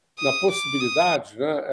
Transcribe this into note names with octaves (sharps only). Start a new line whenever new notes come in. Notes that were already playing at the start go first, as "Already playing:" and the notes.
D#6
D6
D#6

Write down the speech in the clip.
na possibilidade, né?